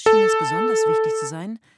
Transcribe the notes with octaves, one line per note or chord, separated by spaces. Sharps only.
A4